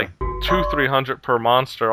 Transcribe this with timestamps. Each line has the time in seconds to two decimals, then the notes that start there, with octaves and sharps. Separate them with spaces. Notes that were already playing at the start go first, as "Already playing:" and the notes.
0.21 G1 F#4
0.48 D5 C6 C#6